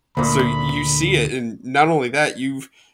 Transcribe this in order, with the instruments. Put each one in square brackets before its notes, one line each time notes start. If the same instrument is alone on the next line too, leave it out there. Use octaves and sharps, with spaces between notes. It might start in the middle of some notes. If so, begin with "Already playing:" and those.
[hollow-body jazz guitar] D2 A#2 [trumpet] B5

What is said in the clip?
so you see it. And not only that, you've